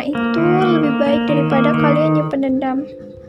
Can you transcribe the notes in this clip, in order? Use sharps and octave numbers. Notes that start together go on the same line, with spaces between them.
A#3
D#3
A#3
A#3
A#3
D#3
A#3
D#3